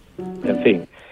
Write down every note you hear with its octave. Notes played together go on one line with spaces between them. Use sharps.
F#3
B3 D4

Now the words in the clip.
En fin,